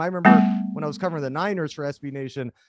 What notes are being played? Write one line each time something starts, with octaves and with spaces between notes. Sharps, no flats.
G3 A3 B3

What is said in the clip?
I remember when I was covering the Niners for SB Nation,